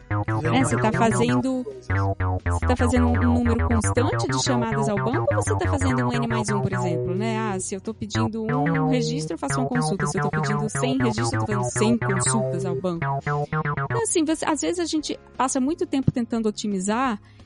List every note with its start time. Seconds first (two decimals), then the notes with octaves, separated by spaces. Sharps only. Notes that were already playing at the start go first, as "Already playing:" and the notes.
0.11 G#2
0.28 A2
0.45 A#2
0.60 A#2
0.71 A#2
0.77 B2
0.94 C3
1.11 B2
1.29 B2
1.90 F#2
1.95 G2
2.20 F#2
2.46 F2
2.62 E2
2.79 F2
2.96 E2
3.14 F#2
3.21 F2
3.45 F2
3.59 E2
3.71 F2
3.84 G2
3.97 G#2
4.12 A#2
4.29 C3
4.46 B2
4.72 C#3
4.97 C3
5.13 A#2
5.31 G#2
5.47 G2
5.64 F#2
5.81 F#2
5.90 C3
5.98 B2
6.14 C#3
6.30 B2
6.48 C3
6.73 B2
8.15 A2
8.49 D3
8.66 E3
8.74 D#3
9.50 C#3
9.75 D#3
10.00 D3
10.17 D3
10.33 D#3
10.43 C#3
10.50 D3
10.75 C#3
11.00 B2
11.18 A#2
11.33 A2
11.51 B2
11.76 B2
12.02 B2
12.09 C3
12.16 B2
12.26 C3
13.02 C#3
13.27 D3
13.53 D#3
13.65 D3
13.77 C#3
13.90 B2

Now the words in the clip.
Né? Você está fazendo. Você está fazendo um, um, número constante de chamadas ao banco ou você está fazendo um N mais um, por exemplo? Né? Ah, se eu estou pedindo um registro, eu faço uma consulta. Se eu estou pedindo 100 registros, eu estou fazendo 100 consultas ao banco. Então, assim, você, às vezes a gente passa muito tempo tentando otimizar